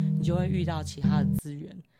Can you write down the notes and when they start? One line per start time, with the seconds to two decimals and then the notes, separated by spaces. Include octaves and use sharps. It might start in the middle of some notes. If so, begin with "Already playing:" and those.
Already playing: D#3 G3
0.22 F2 C#3
1.03 F2 C3 D#3 G3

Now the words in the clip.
你就会遇到其他的资源，